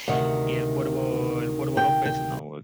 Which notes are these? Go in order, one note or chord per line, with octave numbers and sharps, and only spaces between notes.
D2 C3 D#3 F#5
G5
G5